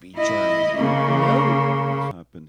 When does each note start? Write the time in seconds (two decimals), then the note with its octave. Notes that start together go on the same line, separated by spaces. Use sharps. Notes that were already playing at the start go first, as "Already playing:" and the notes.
0.15 E4 D#5
0.77 C#3 A#3